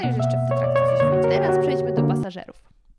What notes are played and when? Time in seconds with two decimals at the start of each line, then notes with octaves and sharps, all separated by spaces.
0.03 B2 A#3 F#5
0.20 E5
0.51 C#5
0.64 D5
0.76 C#5
0.88 D5
1.00 F#2 D3 A#3 C#5
1.12 F#4
1.24 A#4
1.36 G4
1.49 F#4
1.97 D3 A#3